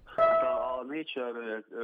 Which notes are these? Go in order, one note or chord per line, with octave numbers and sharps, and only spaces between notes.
E5